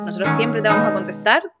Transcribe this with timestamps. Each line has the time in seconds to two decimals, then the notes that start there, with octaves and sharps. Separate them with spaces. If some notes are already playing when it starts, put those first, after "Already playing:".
Already playing: G#3
0.24 D#3 F#3 C#4
0.69 B2 G#3 D#4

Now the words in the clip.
Nosotros siempre te vamos a contestar,